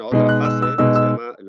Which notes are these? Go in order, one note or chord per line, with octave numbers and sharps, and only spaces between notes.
B2 G#3 D#4
F#6
E6
E6
B2 G#3 D#4 E6
E6